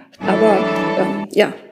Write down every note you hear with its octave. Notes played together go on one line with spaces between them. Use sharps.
E3 F#3 G#3 D4 A4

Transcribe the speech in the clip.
Aber ähm, ja,